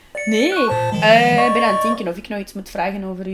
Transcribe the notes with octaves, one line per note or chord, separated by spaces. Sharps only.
D5 C#7
C#6 F#6
A#2 C5 A5
D#3 F3 G#3
D5 D#5 C#6